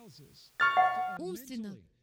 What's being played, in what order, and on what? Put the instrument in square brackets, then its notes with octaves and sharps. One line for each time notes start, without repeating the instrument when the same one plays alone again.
[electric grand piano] C#6 F6 A6
[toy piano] F#5